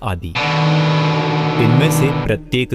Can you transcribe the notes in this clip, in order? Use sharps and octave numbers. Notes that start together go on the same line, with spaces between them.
B2 D3 D#3